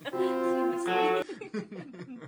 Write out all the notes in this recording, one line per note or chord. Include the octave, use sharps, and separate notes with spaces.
C4 F4 F#4
F#3 A4